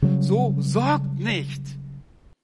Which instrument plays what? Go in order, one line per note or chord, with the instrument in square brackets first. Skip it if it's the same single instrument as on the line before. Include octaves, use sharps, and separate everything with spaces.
[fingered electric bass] C#3 F#3 G3